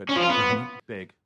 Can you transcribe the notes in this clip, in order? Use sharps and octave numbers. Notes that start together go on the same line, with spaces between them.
C#4
F3
F4
B3